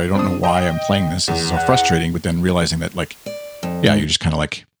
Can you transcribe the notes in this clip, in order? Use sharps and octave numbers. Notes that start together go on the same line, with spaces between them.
C4 D4 D#6
D#5 G5
E2
F#5
D5
F2
G#2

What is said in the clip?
I don't know why I'm playing this. This is so frustrating. But then realizing that like, yeah, you just kind of like